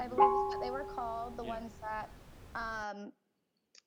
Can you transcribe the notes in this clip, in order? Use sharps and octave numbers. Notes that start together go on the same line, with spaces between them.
G4 G#5 C6